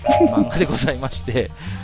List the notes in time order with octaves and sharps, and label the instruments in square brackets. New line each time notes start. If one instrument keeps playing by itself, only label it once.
[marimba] D5 D#5 F5 G#5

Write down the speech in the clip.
漫画でございまして、